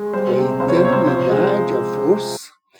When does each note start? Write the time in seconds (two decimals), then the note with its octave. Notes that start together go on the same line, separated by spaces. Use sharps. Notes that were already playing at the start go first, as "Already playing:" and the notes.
Already playing: G#3
0.13 G3 C5
0.37 C3
0.60 C#2 C5
0.68 C#5
0.77 C5
0.84 C3 C#5
0.93 C5
1.07 F3 C5
1.30 G#3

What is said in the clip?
com a eternidade a força